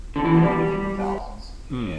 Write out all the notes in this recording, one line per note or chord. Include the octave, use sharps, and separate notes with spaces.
D3
E3
B2
G3